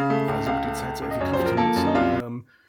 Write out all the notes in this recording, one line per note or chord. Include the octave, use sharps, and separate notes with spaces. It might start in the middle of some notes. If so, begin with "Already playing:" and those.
Already playing: C#3 F5
A3
C#2
C#2 F5
A3
A3
C#2
D#5
F#2 C#5
C5
F3
A#4
A#3 A4
F#2
D#4
C2 F4